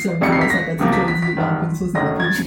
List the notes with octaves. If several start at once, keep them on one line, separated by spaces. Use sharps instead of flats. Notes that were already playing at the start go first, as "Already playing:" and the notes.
Already playing: C7
F1 F2 C3 D#3 G3 C#7
C7
B6
A#6
C#2 C3 F3 A#3
B6
B6
B6
G#1 G2 D#3
F#1 F#2 D#3 F#3 A3 A#6
G#6
A6